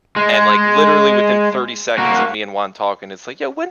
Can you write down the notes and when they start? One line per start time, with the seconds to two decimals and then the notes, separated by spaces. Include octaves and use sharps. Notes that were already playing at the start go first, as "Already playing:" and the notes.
0.16 G#3
1.98 A#3 F#4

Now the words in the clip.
And like literally within 30 seconds of me and Juan talking, it's like, yo, when